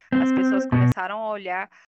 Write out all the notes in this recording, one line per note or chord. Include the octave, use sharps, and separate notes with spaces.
C4
B2